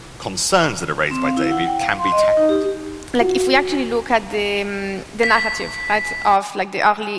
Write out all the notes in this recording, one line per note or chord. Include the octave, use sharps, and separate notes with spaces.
C4
F5
E4
F#5
G5
F5
C6
D#5
D#5
D#4
G4
F#4
B6